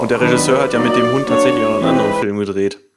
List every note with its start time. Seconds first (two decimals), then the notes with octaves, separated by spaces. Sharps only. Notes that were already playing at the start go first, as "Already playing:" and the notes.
0.21 D#3 F#3 B3 D4 B4
0.73 F#3 A#3 D#4 D5
1.27 F#3 A#3 D4 C#5
1.79 E3 G#3 C4 D#4 B4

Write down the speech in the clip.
Und der Regisseur hat ja mit dem Hund tatsächlich auch noch einen anderen Film gedreht.